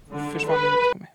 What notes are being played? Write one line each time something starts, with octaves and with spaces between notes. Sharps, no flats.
D3
B4